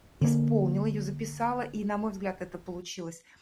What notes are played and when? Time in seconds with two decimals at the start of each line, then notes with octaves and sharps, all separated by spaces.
0.21 D3 A#3